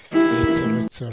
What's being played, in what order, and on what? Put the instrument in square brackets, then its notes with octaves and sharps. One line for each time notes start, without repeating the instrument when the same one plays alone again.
[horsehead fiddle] E4 [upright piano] G4
[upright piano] A#3
E3
A2